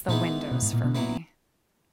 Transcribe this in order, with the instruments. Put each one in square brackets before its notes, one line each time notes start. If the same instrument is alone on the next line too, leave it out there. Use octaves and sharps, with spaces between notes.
[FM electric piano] A#2 [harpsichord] E3 G#3 B3 D#4
[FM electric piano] B2
G#2
A#2
B2
[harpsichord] A#2 F#3 B3 E4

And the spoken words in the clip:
the windows for me.